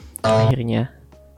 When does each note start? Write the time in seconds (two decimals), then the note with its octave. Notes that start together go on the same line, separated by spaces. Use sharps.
0.24 A2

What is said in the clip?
Akhirnya